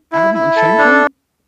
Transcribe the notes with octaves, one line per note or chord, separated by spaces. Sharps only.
E4
E4
A4
D4